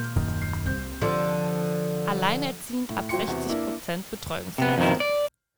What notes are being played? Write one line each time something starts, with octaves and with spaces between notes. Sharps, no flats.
D#1 F#2 D#3
D3 F3
A2
G#1 F#3 G5 C6 C#7
E2 C3 F#4
A#3 D4 E4
C3 B3
F2 B2 D#3 E4
D5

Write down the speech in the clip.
Alleinerziehend ab 60 Prozent Betreuungsleistung.